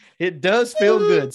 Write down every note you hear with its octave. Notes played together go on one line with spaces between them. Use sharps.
D#5
F#4
G#4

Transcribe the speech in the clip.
It does feel good.